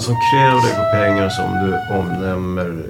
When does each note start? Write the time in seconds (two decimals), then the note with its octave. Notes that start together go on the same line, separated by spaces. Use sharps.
0.15 A#5
0.71 E5
1.30 F#5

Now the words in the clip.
som kräver dig på pengar som du omnämner